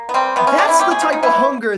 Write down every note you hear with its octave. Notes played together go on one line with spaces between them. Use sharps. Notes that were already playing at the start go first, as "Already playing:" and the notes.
Already playing: A#3
B3
G3 C4
C3 B3
C#4
C3 D4
E4
A3 G4
G#4
F3
D#4
E3 E4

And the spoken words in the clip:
That's the type of hunger